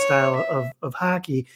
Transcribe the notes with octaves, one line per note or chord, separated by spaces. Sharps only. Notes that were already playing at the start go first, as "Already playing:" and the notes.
Already playing: C#5
E5